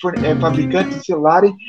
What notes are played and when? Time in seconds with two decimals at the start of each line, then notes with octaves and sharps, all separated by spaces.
0.16 E1 E2 C3 A#3
0.49 C4
0.80 C#4